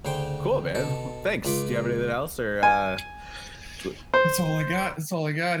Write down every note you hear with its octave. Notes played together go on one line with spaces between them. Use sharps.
D2 C#3 C5 G5 C6
B2 A4 A5
C#2 F4 B5 D6
G#5
C5